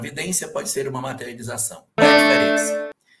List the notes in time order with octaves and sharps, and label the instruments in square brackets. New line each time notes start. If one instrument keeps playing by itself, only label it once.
[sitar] A3 D4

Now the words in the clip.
vidência, pode ser uma materialização. Qual é a diferença?